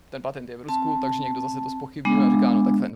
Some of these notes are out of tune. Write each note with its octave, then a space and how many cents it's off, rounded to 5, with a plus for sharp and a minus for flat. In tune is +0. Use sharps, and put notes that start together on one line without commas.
C4 +10 A5 +0
G#3 -15 B3 +0 D4 +0